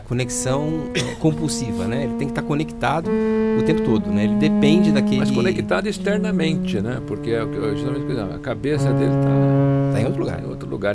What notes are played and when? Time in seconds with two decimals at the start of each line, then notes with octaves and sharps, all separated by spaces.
0.20 B3
1.16 A#3
3.05 A3
4.01 G#3
5.90 F#3
6.85 D3
8.74 C#3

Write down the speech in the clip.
conexão é, compulsiva, né? Ele tem que estar conectado o tempo todo, né? Ele depende daquele... Mas conectado externamente, né? Porque é justamente a cabeça dele está... Está em outro lugar. Em outro lugar,